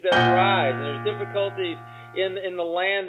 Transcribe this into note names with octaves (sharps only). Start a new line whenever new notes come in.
A#2 D#5 F#5 G6 G7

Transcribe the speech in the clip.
that arise, and there's difficulties in, in the land